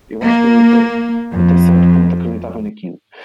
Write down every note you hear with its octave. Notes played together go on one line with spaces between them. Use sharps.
A#3
F2